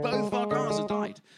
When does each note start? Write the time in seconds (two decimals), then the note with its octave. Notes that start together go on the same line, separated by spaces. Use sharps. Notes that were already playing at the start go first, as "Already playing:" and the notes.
Already playing: D3
0.13 G#3
0.32 G#3
0.51 D3 D#5
0.70 G#3
0.90 G#3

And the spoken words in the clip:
Both of our cars had died.